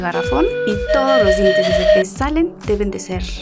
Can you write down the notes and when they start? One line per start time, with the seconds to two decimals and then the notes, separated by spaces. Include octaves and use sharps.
0.13 B4
0.87 D#5
1.06 D#5
1.25 D#5
1.44 D#5
1.62 E5
1.70 D#5
1.78 E5
1.86 D#5